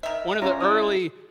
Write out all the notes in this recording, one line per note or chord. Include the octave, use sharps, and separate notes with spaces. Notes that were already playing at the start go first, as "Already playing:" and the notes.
D#3 E5
C#4 F4 C#5 A#5
E4 D5 D#6